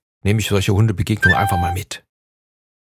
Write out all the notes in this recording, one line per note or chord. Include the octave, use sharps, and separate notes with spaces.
G6
A6
G5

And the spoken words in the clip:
nehme ich solche Hundebegegnungen einfach mal mit.